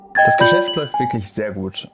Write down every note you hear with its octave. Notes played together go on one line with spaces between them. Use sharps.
D#5 G5 G#6 A6
F4 D5 B5 G6 F#7
F#7
G#5